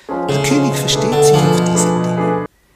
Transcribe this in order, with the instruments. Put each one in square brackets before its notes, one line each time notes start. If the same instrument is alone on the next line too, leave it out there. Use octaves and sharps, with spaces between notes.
[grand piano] F3 G#3 C#4 G#4
[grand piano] A2 [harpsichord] C#3
[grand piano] F3 G#3 C#4 G#4
B2
A3 D4 G#4 B4
[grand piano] B2 [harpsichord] D3
[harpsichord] F3 [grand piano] A3 D4 G#4 B4
[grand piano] B2
A3 D4 G#4 B4
B2
A3 D4 G#4 B4